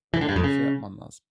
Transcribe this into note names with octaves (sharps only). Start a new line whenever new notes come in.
E3
D3
G2
F2
C#3